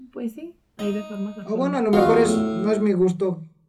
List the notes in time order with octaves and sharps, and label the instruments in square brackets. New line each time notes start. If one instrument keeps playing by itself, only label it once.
[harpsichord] D#4
[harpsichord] E2 F4 F5 [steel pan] F#4 D#5
[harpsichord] A2